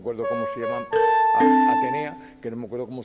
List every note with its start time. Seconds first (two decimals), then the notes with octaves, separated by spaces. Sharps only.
0.22 C#5
0.62 C#5
0.93 A4 A#4 A5
1.40 C4 D4 A4